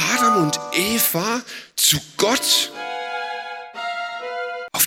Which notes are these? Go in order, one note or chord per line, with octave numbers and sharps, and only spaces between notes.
B3 D4 B4
D3 F4 B5
B4 F5 F#5 G#5
E5 F5 A#5
B4 F5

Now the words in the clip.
Adam und Eva zu Gott auf